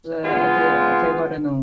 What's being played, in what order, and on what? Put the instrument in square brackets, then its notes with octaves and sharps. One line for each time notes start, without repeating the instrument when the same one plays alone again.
[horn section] G#3 B3 F4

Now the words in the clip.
uh, até, até agora não,